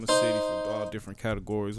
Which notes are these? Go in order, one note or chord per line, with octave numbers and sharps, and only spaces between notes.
D#4 C5 C6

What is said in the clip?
the city for all different categories.